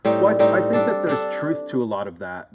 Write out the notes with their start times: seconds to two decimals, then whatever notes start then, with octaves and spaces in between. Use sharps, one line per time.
0.05 A2 G3 C4 D#4
0.39 A2 G3 C4 D#4
0.73 G3 D4 A4
1.07 G3 D4 A4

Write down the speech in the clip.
Well, I, th- I think that there's truth to a lot of that.